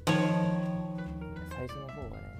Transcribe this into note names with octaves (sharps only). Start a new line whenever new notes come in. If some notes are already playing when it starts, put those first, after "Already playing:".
D#3 F3 C#5